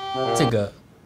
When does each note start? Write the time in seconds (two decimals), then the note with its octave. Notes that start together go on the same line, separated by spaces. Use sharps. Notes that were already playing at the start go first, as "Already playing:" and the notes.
Already playing: G4
0.16 C3
0.25 A#2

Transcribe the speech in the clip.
这个